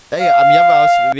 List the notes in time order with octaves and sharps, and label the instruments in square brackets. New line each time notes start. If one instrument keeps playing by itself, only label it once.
[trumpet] F5